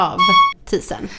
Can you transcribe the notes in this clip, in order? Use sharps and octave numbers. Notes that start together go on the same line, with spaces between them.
C#6